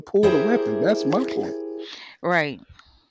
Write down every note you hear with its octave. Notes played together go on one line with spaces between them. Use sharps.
E4 G4 G#4 A#4 C5 E5